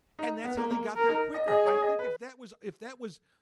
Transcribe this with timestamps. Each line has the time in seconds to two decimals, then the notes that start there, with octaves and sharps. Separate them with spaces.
0.19 D#4
0.44 B3
0.57 A#3
0.71 A#3
0.96 A#4
1.09 D#4
1.34 D#5
1.48 G#4 D#5
1.65 C#5
1.82 D#5
1.99 B4